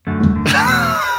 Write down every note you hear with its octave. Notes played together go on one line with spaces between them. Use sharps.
F#2 D3 A3
F#2 D3
E2 B2